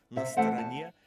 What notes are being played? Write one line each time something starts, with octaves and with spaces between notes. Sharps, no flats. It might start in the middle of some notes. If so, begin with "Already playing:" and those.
C3 E5
E3 A3 C4 F#5
E2 A5